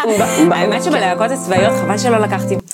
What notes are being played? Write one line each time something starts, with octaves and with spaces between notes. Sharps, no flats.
A2 F3 A3 C4
A#2 G3 C4 G4 C5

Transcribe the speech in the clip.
האמת שבלהקות הצבאיות חבל שלא לקחתי.